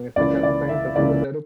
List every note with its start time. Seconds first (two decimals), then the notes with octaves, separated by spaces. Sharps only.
0.16 C#2 C#3 E3 A#3 D5
0.43 D5
0.69 E5
0.96 C#2 C#3 E3 A#3 D5